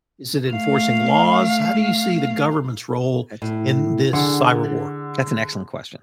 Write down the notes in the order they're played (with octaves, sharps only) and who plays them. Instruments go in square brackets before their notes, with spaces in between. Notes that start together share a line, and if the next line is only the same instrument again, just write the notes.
[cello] A3 F5
[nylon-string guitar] A2
[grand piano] D3 [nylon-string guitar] G#4 F#5